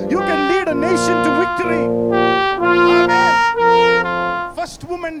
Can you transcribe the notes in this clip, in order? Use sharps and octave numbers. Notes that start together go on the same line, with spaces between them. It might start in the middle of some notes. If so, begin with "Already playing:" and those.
Already playing: G2 F3
G4
A#2 F3 F4
A#2 F3
G4
A#2 F3 F4
A#4
F2 F3 A#4
F4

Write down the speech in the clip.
you can lead a nation to victory. Amen. First woman